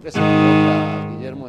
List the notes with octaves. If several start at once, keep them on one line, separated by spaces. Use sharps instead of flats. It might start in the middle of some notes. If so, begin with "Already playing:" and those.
G#2 D#3